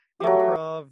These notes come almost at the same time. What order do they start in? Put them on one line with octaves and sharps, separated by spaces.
G4 A3 F#3